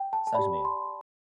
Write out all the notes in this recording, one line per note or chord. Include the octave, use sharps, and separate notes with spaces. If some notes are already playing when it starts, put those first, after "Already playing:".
Already playing: G5
A5
A5
G4 D5 B5
C6